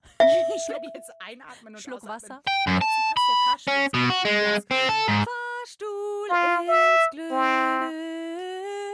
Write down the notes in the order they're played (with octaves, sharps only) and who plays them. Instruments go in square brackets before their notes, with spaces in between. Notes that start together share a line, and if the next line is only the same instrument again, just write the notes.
[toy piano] E5
[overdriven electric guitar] G5
F#2
A5
B5
C#4
B2
F#4
G#3
C4
A4
G#2
[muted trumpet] F4
E5
C4